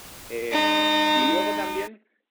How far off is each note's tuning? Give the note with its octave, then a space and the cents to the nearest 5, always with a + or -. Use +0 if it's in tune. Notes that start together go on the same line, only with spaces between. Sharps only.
G#3 +0 D#4 -35